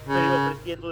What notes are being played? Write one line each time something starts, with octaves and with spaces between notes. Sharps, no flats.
C#3